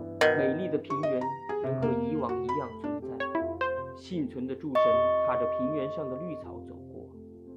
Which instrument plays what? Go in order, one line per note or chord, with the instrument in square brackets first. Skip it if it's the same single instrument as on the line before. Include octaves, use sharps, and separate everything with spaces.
[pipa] B2 D#3
[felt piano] C#6
D#5
A#5
G#4
C3
A#3
F#4
B5
D4
[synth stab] C#5
E4
C5
[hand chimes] D#5 C#6